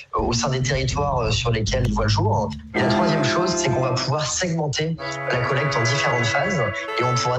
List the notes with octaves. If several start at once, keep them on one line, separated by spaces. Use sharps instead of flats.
A#3
D3
D3
F#2
E3
B2
B2
G#1
G#2
D2
F3 G#3 D#4 E4 G4
C#3 E4 B4 C#5
A4